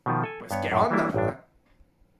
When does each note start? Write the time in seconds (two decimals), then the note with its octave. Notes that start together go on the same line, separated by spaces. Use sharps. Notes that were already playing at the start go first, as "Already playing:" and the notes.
0.06 B2 D#3 F3
0.23 A4 G#5
0.51 G2 B3 C#5
0.72 F#2 A2
0.90 E3 F#3 G3 A#3 D4 E4
1.14 A1 G2 D4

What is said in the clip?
pues qué onda, ¿verdad?